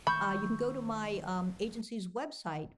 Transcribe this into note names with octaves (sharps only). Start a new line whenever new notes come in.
D#3 G#3 A3 B5 C#6 E6 G6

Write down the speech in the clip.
Uh, you can go to my um, agency's website.